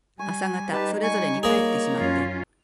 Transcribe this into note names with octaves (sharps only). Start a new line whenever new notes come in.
G3 G#5 C#6
D#4 G4 B4 A5
G#5 C#6
A#3 G#4 C#5 A#5
F#2 C#4 F4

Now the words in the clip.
朝方それぞれに帰ってしまって